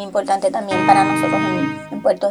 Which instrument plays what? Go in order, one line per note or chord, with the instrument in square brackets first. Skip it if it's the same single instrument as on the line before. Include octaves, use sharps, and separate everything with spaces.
[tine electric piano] G#2 C3 D#3 [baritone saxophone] D#4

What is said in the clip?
importante también para nosotros en, Puerto